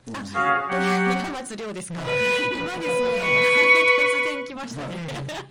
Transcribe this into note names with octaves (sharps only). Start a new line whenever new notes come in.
C#4 F#4 G#4 C#5 F5
F#3 G4 F#5
B4
B4
B4 C#6